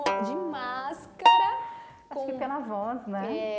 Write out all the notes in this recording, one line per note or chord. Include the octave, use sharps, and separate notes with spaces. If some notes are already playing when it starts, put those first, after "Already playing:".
G3
A#5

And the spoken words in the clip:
de máscara. Acho com... que pela voz, né?